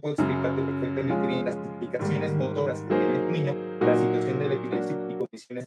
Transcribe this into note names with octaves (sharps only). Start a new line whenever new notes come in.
F#2 C#3 F#3
F3 G#3 C#4 F4 G#4
G#2 D#3 G3 A#3
F#3 A#3 D#4 G#4 C5
A#2 F#3 A#3 D#4 F#4
F#3 A#3 D4 F#4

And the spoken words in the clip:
puede explicarte perfectamente bien las implicaciones motoras que tiene tu niño, la situación de la epilepsia y condiciones